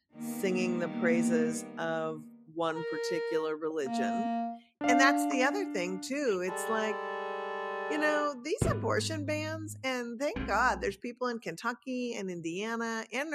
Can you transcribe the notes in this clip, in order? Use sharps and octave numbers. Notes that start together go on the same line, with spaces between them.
D#3 G3 A#3 B3
A#4
A#3
D4 F5
G3 G#3 A4
G#2 G3 B3
B1 B2 G#3 C4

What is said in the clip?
singing the praises of one particular religion. And that's the other thing too. It's like, you know, these abortion bans, and thank God there's people in Kentucky and Indiana and